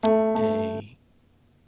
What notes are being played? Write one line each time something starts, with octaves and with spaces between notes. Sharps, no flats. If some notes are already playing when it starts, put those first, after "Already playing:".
A3
A3